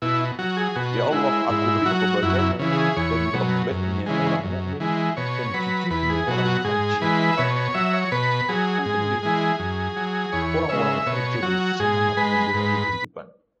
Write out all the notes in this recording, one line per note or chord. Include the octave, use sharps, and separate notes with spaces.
B2 E4
F#3 F#4
G#4
B2 F#4
G#3 E4
G#2 E4
F#3 F#4
F#2 E4
F#4
E4
C#3 E3
G#4
E2 C#5
B2 F#3
F#2
C#3 E3 G#3
F#2
E3 G#3
B2 C#5
F#3 B4
E2 B4
G#4
B2 F#3 F#4
F#4
G#2 G#4
E3 G#3 B4
E5
B2 C#5
C#5
F#3 E5
C#5
B2 B4
F#3 G#4
G#2
E3 G#3
F#2
F#3
E2 C#5
C#3 G#3 E5
B2 C#5
F#3 F#4
G#2 G#4
G#3 B4
G#2